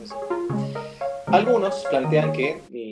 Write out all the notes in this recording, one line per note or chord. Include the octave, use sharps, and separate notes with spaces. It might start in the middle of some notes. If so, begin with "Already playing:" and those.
Already playing: G#3
G#4 C#5
G#4
F4 A#4
C#3 G#3 G#4 C#5
A#4 D#5
C#5 F5
C#3 F3 G#3 A#4 D#5
C#5 F5
G#4 C#5
C#5 F5
D#3 A#3 A#4 D#5
G#4 C#5
F4